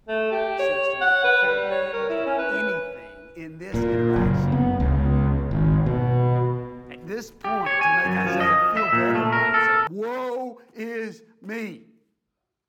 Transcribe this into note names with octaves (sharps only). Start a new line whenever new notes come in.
A3
G4
C#5
F#5
B4
G3
C#5
A#4
E4
C#4
B4
A#2
F#1
B3
C#2
G#1
B2
G4
C#5
G#5
F#2
F3
D#5
E5
A#2
A3
A#4
A4